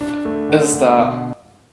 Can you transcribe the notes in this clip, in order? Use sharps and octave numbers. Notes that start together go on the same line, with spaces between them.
D4
A3
D3
D3
B2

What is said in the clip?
Ist es da